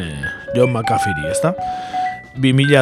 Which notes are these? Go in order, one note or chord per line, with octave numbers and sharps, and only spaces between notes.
G#6
C#5
D7
G5
F#6
C#5
F#5
F#5
B6
G6